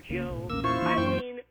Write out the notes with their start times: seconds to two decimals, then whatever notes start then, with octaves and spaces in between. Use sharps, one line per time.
0.10 C#2 C#3 A#3
0.30 B1 A2
0.50 E2 A#2 A#3 C#4 E6
0.64 E4 F4 C5 C#6
0.82 E3 A#3 D4
0.98 F#2 C5 G5